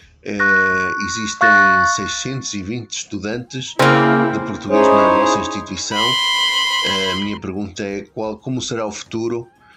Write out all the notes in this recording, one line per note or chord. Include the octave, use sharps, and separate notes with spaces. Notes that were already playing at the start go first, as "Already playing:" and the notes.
C#6 F#6 A#6
F5 C#6 F#6 A6 A#6
C#3 A#3 C4 E4
C#4 D#4 E4 G#4 C5 C#5
B5 C6